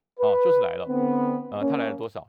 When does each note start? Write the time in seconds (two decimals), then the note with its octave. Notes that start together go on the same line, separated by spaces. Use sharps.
0.19 B4
0.88 D3 B3 C4
1.61 A#3 C#4